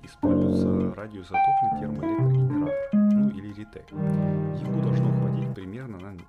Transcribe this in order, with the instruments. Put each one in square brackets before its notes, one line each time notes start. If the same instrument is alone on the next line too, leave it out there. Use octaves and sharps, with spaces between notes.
[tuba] F#1 [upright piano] D4 C5
[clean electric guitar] G5
D2
E4
C3
D3
C#5
G#3
[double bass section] G2 D#3 F3 G3
C3 D#3 E3 G3 G#3